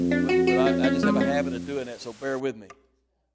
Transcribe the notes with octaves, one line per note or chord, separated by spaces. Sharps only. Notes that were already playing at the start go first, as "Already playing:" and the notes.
Already playing: F2
D4
F2 F#4
F#4
C#4
C#4
G#3
C#4